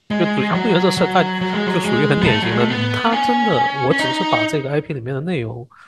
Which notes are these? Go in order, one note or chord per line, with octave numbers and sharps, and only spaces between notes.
G#3
E3
F#3
F#3
F#3
G#3
F#3
G#3
B3
A3
F#3
G#3
A3
B3
C#4
C#4
D#4